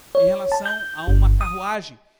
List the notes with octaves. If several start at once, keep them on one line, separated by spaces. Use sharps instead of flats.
C#5
A5
G6
G1
D#6